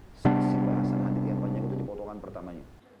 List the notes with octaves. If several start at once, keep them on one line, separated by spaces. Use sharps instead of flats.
C3 G3 B3 D4